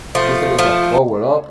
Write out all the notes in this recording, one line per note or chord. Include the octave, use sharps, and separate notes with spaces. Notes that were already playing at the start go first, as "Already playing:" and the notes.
F3 A3
F3 A3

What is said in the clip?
Y este güey decía, power up.